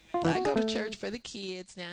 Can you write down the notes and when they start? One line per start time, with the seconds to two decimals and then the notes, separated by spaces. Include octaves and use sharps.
0.14 F4
0.25 E3
0.35 F#4
0.45 G#4
0.56 A3